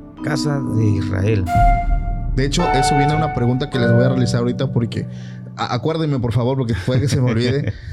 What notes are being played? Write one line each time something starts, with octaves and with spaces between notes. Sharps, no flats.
B3 D#4
G1
F5
A4 F#5 A5
G#2 B2 F#3 D5 F#6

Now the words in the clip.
casa de Israel. De hecho, eso viene a una pregunta que les voy a realizar ahorita porque acuérdenme por favor porque puede que se me olvide